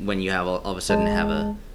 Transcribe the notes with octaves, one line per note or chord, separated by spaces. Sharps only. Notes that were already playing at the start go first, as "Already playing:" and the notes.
A1 G#3 A5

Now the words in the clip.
when you have all, all of a sudden have a